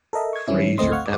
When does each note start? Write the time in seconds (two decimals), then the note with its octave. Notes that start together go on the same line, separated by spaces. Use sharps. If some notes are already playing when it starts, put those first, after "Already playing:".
0.13 A4 A#4 D#5 E5
0.33 C#6 G#6
0.48 D3 E3 F#3 G3 C#4 E4
0.78 G#1 D2 A3 C4 D#5 C6
0.92 F5 F#5 C#6 F6 G#6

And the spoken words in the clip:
Frazier Park.